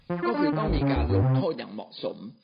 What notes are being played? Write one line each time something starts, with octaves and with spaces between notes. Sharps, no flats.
F3
F4
D4
D#3
G#1
C#3
D2
G2
C3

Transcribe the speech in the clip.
ก็คือต้องมีการลงโทษอย่างเหมาะสม